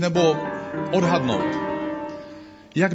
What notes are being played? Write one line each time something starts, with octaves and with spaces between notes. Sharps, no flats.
D#3 G3 D4 D5
F#2
D#3 G3
F#2 C4 C5
D#3 G3 D4
D#4
D4
F#2
D#4
D4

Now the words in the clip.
nebo odhadnout, jak